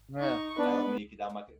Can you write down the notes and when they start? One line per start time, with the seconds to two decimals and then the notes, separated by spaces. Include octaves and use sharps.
0.19 D#4 C#6
0.58 B3 D4 B4